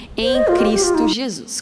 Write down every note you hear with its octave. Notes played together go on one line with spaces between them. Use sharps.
C5
D#5
F4
G4
G4
F4
D#4